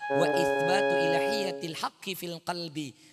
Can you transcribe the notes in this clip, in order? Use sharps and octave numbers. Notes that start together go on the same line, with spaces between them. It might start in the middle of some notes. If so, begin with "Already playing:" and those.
Already playing: G#5
C#3
D3
C#3
C#3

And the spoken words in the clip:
wa itsbatu ilahiyatil haqqi fil qalbi.